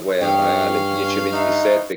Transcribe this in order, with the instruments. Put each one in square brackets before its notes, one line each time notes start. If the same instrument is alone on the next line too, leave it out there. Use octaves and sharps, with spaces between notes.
[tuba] G2 [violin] C#4 F5 [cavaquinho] G4 D#6
[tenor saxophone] D#4 [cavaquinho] B4 E5